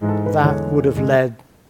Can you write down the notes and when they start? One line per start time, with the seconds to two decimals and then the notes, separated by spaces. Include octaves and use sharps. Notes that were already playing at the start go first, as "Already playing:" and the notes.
Already playing: G#2 E3 G#3
0.09 A4
0.26 B4
0.44 E2 D3 G#3 C#5
0.97 D3 G#3